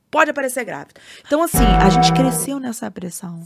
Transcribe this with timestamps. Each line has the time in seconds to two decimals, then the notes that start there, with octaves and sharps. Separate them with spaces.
1.54 G1 E3 G3 A#3 C#4 F#5 A#6 C#7